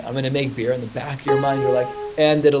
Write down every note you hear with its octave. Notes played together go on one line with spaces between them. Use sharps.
G#4